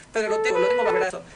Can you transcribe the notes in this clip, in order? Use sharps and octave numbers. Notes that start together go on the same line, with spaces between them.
A4
B4
A4